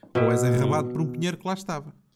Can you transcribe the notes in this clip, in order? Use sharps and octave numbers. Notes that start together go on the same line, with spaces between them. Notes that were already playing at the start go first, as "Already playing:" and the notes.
B2 E5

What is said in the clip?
ou és enrabado por um pinheiro que lá estava.